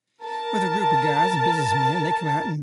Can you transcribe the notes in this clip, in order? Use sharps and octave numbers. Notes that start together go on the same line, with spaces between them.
A#4 A5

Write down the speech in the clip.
with a group of guys and businessmen. They come out and